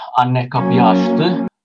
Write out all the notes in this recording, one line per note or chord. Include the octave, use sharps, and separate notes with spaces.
F#3 A#3 C#4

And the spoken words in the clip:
Anne kapıyı açtı.